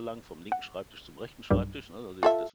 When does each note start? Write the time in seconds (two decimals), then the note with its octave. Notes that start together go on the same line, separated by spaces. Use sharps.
0.52 F#5
1.51 B1 G2 G3
2.23 F4 A4 E5